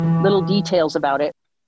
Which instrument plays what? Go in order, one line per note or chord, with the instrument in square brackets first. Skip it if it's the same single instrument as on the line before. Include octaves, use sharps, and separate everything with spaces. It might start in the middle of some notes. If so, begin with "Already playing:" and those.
Already playing: [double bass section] E3